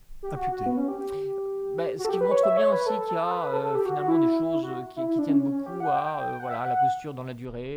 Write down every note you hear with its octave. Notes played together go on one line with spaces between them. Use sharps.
G4
F#4
F#4
B3
C#4
G4
G4
F#4
A4
G4
B4
C#5
E5
C#5
B4
A4
A4
A4
B4
B4
A4
A4
G4
F#4
F#4
E4
F#4
E4
E4
D4
C#4
C#4
C#4
G4
F#5
G5
G5
F#5
E5
F#5
F#5